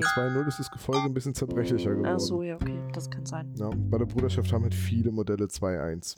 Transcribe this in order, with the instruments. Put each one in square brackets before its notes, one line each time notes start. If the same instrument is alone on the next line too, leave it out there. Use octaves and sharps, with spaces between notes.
[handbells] G5 D#6 F6 F#6 G#6
G5 A5 D6
[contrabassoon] F2
[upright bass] C3
G1
F#2